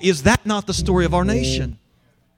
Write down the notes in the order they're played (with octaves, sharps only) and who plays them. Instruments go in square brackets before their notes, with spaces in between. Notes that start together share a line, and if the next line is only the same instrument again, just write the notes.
[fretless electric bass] C#2 E3 [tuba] F#3
[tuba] C3